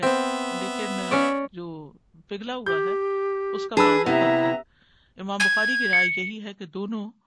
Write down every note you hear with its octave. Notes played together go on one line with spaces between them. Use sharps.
B3 C4 E5
C#4 C#5 D5
G4 G6
D4 G#4 B4 A5 B5 E6
C3 B3 E4 E5 A#5
G#6
C#7